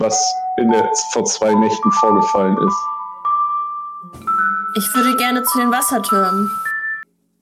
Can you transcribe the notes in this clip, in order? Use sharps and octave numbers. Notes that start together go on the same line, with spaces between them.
F#5
A5
A5
B5
D6
A5
A5
D6
B5
D6
E6
F#6
E6
B5
D6
E6
A6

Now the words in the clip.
was in der, vor zwei Nächten vorgefallen ist? Ich würde gerne zu den Wassertürmen.